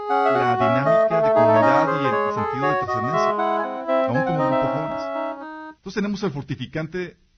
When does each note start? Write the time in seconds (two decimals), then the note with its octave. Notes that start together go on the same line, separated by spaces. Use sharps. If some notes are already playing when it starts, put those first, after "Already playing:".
Already playing: G#4
0.09 C#4 F#5
0.25 E5
0.34 F#4 F#5
0.60 C#4 E5
0.85 A3 D#5
1.10 A3 G#4
1.23 A4
1.35 D#4 G#4
1.48 A4
1.55 C#5
1.62 C#4 D#5
1.74 D#5
1.86 G#4 C5
2.04 C5
2.11 G#3 C#5
2.36 G#4 A4
2.62 F#4 C#5
2.88 F#4 D#5
3.03 D#5
3.13 G#3 E5
3.38 E4 F#5
3.59 G#5
3.63 C4 F#5
3.88 C4 E5
4.14 C4 G#5
4.26 F#5
4.38 D#4 D#5
4.51 E5
4.64 C#4
4.90 C#4
5.15 D#4
5.40 D#4